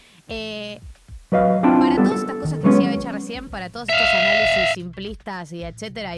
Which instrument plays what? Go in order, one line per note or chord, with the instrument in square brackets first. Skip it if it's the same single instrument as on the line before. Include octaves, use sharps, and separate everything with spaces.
[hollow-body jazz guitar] F#3 B4 D#5 F5
C4 D4 E4 F4 G5 A5
G3 B3 A4
A4
D#3
F#3 G#3 B3 C#4
[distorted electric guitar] E5 F5